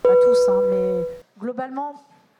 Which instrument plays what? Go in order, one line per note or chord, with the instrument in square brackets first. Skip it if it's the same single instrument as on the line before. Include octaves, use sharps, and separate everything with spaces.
[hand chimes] B4